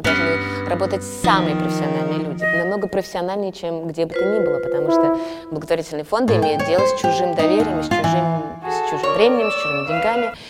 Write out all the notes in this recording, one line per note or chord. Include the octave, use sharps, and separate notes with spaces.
G2 B3 C#4
D#3 F3
D#5
F4 B4 C5
E4
A2
G5
C#5
C5
G4
D#4
D#2
F4
E3
F#4 G#4 A4
A#4 C#5 D5
E6
B4 F5